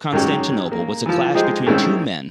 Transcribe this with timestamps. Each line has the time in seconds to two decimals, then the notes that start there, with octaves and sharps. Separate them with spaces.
0.12 G#2 D#3 F#3 C#4 G4
0.72 A#3
1.06 E3 F3
1.34 G#3 D#4 G4 G#4 C5
1.66 G#2 D#3 A3 C4 C#4 E4